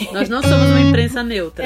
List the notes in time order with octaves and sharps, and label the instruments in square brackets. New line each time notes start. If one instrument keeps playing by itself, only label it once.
[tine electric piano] F#2 D#3 [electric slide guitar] C#4 C#5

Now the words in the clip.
Nós não somos uma imprensa neutra.